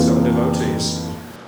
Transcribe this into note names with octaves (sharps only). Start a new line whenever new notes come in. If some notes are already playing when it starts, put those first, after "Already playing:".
Already playing: F2 E3 A#3 F4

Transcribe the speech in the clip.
some devotees.